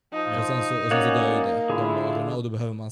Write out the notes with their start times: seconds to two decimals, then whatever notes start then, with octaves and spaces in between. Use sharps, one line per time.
0.13 F3 D#4 F4
0.91 A#3 C#4 F#4 C#5 D5
1.69 D3 E4 F4 G#4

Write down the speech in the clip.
Ja. Och, sen så, och sen så dör ju det, de lagren och då behöver man